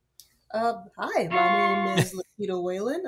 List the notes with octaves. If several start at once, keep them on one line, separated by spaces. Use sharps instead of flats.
F4 C#6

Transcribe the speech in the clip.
Uh, hi, my name is Laschita Whalen.